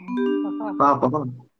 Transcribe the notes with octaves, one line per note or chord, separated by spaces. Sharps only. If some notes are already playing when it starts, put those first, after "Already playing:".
B3
G4
D4